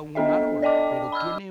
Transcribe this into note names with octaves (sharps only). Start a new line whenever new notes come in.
B3 D4 A4 D#5 E5
D5 D#5 G5 A5 D6
B5 D6 E6 F6